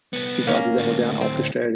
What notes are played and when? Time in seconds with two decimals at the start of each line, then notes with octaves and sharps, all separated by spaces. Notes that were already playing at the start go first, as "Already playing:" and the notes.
0.13 C2 B3
0.47 A#3 C#4
0.78 D2 A2
1.21 C4